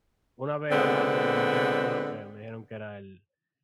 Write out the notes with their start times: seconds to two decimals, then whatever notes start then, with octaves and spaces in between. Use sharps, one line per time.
0.70 A#2 D3 G#3 B3 C4